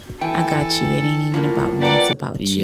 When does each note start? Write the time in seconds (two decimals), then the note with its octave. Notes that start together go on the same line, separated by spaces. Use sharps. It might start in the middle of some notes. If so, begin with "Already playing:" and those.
0.21 E3 A4 G5 G#5
1.34 A2 F3 A#3
1.82 B4 D5 F#5 G5 A5 A#5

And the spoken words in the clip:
I got you. It ain't even about me. It's about you.